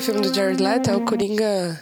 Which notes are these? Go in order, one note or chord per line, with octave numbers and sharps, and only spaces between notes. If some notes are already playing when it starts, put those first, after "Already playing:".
Already playing: C4
C4
A#3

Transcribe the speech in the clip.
filme do Jared Leto? É o Coringa...